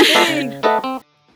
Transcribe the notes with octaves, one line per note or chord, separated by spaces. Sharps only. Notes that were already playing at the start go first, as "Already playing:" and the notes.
G#3 B3 A4 B4 D5 E5
C#3
A3 A4 B4 D#5 E5 F#5
C4